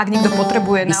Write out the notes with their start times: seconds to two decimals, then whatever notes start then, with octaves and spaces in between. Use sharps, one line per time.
0.14 A3
0.23 D4
0.32 G3